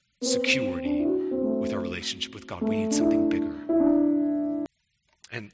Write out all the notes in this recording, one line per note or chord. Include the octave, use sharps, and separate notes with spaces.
B3
C4
C4
C4
D4
E4
F#4
C4
A3
A3
D4
E4
E4
D4